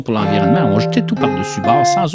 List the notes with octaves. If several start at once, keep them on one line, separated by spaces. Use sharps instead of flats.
E3 G3 F4 A4
D3 C4 G#4
F4